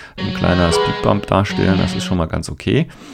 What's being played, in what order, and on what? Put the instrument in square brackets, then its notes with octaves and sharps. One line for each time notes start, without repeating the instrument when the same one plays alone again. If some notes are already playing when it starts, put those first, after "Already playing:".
[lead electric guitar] F#3
D#3
[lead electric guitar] G#3 [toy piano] G#4 B4 F#5 B5
[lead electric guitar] F#3
F3
F#3